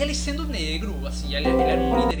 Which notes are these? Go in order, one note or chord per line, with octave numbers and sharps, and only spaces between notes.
C4 G4 B4 B5
F#5
C#5
A#3 B3 A#4